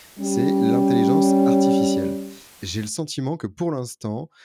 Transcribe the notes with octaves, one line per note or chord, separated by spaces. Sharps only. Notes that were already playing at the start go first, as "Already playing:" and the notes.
G3 C#4